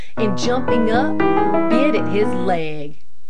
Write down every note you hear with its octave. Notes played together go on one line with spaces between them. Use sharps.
B2
E2
G#2 B4
G#2
E3 G4
G#4
G3
E4
G3 D#4
A#2
B3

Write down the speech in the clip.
and jumping up, bit at his leg.